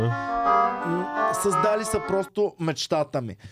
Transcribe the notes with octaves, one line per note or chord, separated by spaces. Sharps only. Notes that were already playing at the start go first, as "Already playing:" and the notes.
Already playing: F4
C#4
A#3
G3 G#4
B3
D4
F4
A3 G4
F#3
F#3 G#4
A3
F4 A4
C#4